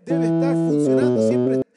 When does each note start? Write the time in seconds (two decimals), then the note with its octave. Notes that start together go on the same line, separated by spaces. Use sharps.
0.10 E3
0.71 D3
0.86 C3
1.01 B2
1.16 A2
1.31 B2
1.47 C3